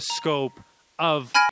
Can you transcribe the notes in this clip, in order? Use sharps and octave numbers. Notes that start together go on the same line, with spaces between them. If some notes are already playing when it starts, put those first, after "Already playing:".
A#5
G#5 B5 F6 G#6 A#6 D7